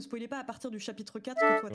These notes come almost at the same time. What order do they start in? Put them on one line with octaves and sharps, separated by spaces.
E5 A4 D4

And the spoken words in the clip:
spoilez pas à partir du chapitre 4 que toi Ouais.